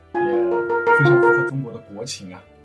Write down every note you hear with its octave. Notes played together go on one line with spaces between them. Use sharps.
F4 G#5
F4
A#4
A#4
A#4
F4
A#4